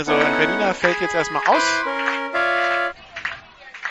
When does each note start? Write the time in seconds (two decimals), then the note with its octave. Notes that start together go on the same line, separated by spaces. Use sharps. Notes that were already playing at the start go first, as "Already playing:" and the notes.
0.07 B3 C#4 D#4 E4 A4 F#5
0.83 G#4 G#5 B5
1.53 E4 B4 C5 B5 C6 D6
1.86 C#4 A#4
2.34 F4 C#5 D5 E5 F5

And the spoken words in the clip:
Also ein Berliner fällt jetzt erstmal aus.